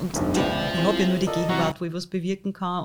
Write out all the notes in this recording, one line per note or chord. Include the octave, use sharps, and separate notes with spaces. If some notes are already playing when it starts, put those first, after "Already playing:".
F1 B1 G2
C#2 C3 B4 C5 D5 F5
C4 E4 F4 G#4
A4 A#4 D5 D#5 F5
F#2 C3 F#3 E4 F#5 A#5 C#6